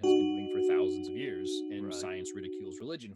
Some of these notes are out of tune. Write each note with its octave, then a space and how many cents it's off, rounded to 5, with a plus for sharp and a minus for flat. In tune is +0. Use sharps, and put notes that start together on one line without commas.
D#4 -35 F#4 +5